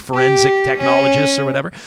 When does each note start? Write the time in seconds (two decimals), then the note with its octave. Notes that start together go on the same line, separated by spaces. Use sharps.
0.14 G4
0.77 C#4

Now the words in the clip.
forensic technologists or whatever.